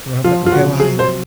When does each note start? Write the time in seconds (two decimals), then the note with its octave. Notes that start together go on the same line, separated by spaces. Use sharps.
0.24 F3 F4
0.43 F3 F4
0.52 F#4
0.61 C3
0.80 F#3 G#4
0.99 F#3 C5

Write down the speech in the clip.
Se lo refrescamos. Qué vaina.